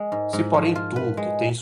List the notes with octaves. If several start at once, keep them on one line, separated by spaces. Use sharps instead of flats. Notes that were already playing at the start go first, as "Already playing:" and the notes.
Already playing: G#3
G#2
G#2
F3
F4
B4
G#3